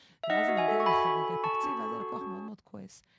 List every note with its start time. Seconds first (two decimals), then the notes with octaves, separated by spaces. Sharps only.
0.24 E5
0.30 D#4 D#5 F#5
0.48 F#4
0.57 E5 G#5
0.68 A4
0.80 C#6
0.86 F#4 G#5 B5
1.06 A4
1.24 A4
1.44 F#4 A5 C#6
1.63 C#4
1.82 A4
2.01 F#4
2.21 C#4